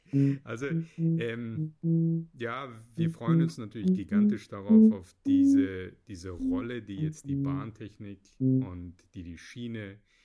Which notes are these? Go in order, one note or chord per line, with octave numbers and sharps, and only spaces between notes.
C#3
E3
E3
D#3
E3
E3
E3
F#3
G#3
A3
C#4
C4
D#3
C#3
C3